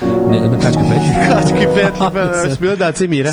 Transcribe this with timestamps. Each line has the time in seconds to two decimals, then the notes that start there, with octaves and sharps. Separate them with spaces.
0.01 A#2 F#3 C#4 F#4
0.29 D#5
0.58 D#3 F#3 A#3
0.76 G#5
0.96 F#5
1.14 F2 D#3 F#3 F5
1.33 D#5
1.52 B4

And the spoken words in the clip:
ne, na kačkoj petri. Kački Petri, pa bilo Daca i Mira.